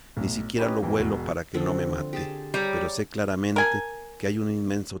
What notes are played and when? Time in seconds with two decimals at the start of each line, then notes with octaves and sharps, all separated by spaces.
0.16 B1 A2
0.58 C#4 D#4 G4 B4
0.82 F2 B2 E3 G#3 A#3 G5
0.99 E1 G#3 F#4
1.54 D3 F3 C4
2.13 G4 G#4 A5
2.54 G3 C#5 A#5
3.56 A#4 G#5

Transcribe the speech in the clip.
ni siquiera lo huelo para que no me mate, pero sé claramente que hay un inmenso